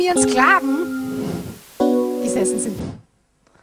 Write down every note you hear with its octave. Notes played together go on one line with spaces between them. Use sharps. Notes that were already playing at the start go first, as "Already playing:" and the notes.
C4 G#4 F6
B3 D4 F#4 B4 C#5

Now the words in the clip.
ihren Sklaven gesessen sind.